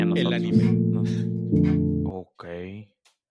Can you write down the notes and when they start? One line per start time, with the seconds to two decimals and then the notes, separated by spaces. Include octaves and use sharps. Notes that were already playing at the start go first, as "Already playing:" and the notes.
Already playing: F3 A3 D4 F4
0.51 A#2 F3 A3
1.52 F2 D3 A3